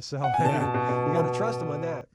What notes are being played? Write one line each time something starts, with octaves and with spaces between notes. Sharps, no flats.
F#5
G#5
B2 A5
B2
B2
B2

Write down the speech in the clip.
So I Yeah. mean, you got to trust him on that.